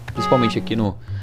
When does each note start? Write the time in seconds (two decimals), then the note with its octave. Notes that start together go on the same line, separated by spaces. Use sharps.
0.17 F#2 G#4
0.42 F#2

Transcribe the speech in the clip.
Principalmente aqui no,